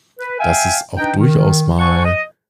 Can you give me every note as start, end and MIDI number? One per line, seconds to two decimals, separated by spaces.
0.19 0.37 71
0.39 0.78 76
0.39 0.78 77
0.39 0.78 79
0.39 0.78 80
0.97 1.12 62
0.97 1.12 63
0.97 1.12 71
0.97 1.12 75
0.97 1.12 79
1.18 1.70 51
1.79 2.04 72
1.79 2.04 78
1.79 2.04 80
1.79 2.04 81
1.79 2.04 85
2.05 2.22 75